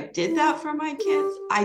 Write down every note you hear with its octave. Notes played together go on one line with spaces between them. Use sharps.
E4
A4
G4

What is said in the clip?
did that for my kids. I